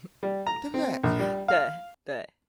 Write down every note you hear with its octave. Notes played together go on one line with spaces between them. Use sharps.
G3
A#5
C4
A#1
G3
F5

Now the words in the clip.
对不对？对对。